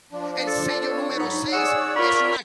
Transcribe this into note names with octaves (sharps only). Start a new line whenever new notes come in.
F3 D4
A4
C#5
G#2 F#3 D#4 B5
G#4 C#5 D5 F#5 E6
F4 A#4 B5 C#6